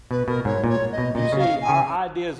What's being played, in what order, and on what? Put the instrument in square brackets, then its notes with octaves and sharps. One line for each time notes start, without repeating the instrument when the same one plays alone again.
[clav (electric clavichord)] B2 [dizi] B4
[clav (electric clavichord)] B2 [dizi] A#4
[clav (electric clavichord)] G#2 [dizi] C#5
[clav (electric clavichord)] A#2
[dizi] C#5
D#5
[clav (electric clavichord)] B2
[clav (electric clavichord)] A#2 [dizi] D#5
[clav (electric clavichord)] C#3
[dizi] F5
G#5
[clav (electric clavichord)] C#3